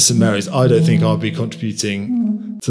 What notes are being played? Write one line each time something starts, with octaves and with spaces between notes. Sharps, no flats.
E3
F#3
D#3
E3
B3
A#3
G#3